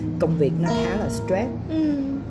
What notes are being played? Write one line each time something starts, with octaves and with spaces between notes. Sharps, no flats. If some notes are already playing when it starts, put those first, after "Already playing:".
Already playing: E3 B3 D#4
A#3 E4 A#4